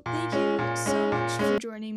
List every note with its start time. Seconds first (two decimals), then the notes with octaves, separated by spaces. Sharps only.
0.06 A#2
0.32 G#3 C#4
0.59 A#2
0.86 G#3 C#4
1.12 A#2
1.39 G#3 C#4